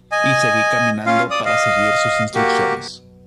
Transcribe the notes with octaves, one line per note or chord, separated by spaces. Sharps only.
D#5 G#5
C#4 F4 F5
D5 D#6
D#5 F5
A#3 F#4 G4